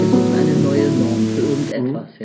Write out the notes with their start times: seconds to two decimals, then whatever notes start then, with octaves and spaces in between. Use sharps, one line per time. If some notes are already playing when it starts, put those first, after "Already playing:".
Already playing: A2 F#3
0.13 B3
0.34 F#3
0.56 A2
0.77 E4
0.99 A2
1.21 A3
1.42 E4